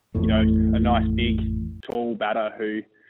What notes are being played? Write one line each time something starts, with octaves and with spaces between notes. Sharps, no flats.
A1 F2 A2 A3